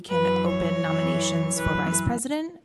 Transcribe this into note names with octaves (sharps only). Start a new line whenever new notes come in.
F#2 E3 B4
C#5
F#2 E3
F#2 E3 B4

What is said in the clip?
can open nominations for vice president.